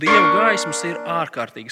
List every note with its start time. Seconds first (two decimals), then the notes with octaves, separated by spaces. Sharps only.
0.06 A#3 C#4 D4 C#6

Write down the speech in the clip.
Dieva gaismas ir ārkārtīgi